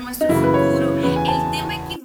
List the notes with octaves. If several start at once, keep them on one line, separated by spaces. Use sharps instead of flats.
D#4
F#2 C#3 E3 E4
B4
C#5
E2 C#3 E3 B4
G#5
A5